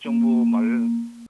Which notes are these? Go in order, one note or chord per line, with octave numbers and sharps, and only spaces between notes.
A#3